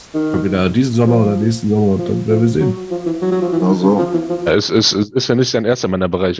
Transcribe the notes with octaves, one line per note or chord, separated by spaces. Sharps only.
D#3
F3
F3
F3
F#3
F3
E3
F#3
F#3
F3
E3
D#3
C#3
F3
E3
F3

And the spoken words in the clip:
Entweder diesen Sommer oder nächsten Sommer und dann werden wir sehen. Genau so. Ja, Es ist, es ist ja nicht sein erster Männerbereich.